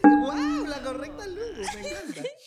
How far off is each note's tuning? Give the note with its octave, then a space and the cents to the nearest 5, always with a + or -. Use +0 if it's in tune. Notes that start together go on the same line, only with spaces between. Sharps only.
D4 +5